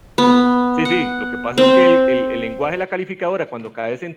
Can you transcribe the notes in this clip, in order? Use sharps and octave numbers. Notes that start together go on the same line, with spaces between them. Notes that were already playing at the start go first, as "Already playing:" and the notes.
B3
F#5
C4